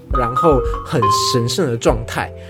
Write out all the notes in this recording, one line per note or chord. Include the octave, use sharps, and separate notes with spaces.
C#5 D#6
D#6
C#6
A#4
C#6
G4 C6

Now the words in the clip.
然后很神圣的状态，